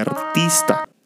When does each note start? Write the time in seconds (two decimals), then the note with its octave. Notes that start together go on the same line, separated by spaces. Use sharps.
0.07 C#4
0.16 D#4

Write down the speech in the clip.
artista